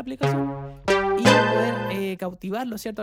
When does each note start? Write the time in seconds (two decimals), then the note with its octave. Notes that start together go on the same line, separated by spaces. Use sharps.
0.23 C#3
0.88 G3 G4
1.25 A#2 G#3 B4 C5 A5 G6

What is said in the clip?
aplicación y poder eh, cautivarlo, ¿cierto?